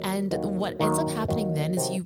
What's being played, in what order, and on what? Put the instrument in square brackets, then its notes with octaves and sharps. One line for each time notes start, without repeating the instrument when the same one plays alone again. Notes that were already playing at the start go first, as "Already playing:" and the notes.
Already playing: [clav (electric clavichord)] D#2 D#3 F#3
D#2 D#3 F#3
D#2 D#3 F#3 D#4
D#2 D#3 F#3
C3 D#3 F#3 C4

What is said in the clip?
And what ends up happening then is you